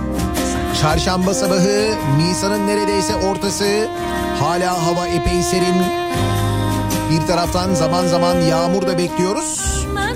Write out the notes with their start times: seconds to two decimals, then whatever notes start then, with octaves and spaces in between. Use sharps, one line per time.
0.16 F4
1.31 C4
1.89 D#4
3.61 F4
4.77 F4
6.50 D#4
7.65 C4
8.81 C4
9.09 D#4